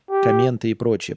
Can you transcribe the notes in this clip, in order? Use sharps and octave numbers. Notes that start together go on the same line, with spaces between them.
G4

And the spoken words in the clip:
комменты и прочее?